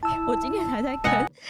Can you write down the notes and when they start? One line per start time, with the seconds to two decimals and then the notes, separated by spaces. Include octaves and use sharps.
0.03 E4 A5 E6
1.04 C3 G#3 D#5 F#5 G#5